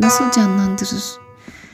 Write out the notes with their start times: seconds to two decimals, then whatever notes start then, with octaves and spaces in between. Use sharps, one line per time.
0.03 B3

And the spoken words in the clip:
nasıl canlandırır?